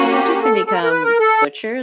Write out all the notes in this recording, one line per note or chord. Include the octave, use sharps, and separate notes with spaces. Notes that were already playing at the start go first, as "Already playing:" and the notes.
Already playing: A#3 C#4 F#4
G4
A4
A4
A#4
A#4
B4
A#4
A4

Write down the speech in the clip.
is he just going to become butcher?